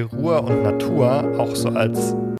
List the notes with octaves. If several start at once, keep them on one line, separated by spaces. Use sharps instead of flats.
A#2
A#3 C#4 G#4
A#2
A#3 C#4 G#4
A#2
G#3 F#4 A#4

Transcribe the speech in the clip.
Ruhe und Natur auch so als